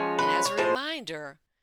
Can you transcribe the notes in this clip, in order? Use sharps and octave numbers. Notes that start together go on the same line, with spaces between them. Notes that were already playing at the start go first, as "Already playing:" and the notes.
Already playing: F3 G#3 C#4
B4
C#5
A2 F3 G#3 C5